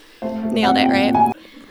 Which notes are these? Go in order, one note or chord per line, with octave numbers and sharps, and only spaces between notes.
A3 C5
A3
C4 F#5
A#2 G5
A#2
G#5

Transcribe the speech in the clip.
Nailed it, right?